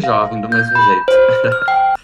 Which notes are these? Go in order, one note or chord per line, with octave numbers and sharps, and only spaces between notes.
F5
G6
B5
C5
F6
G5